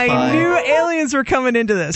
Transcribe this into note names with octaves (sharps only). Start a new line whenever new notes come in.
B2 A#3 D#4 D#5 D#6
C#5 C#6
B4 B5
A#4 A#5